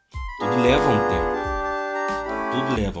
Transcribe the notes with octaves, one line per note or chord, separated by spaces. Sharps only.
C6
B5
B3 D4 F4 G#4 A#5
D4 G4 A5
A5
A#5
A3 C#4 E4 G4 B5